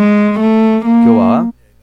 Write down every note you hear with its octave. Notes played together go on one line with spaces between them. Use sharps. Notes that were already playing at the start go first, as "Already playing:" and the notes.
Already playing: G#3
A3
A#3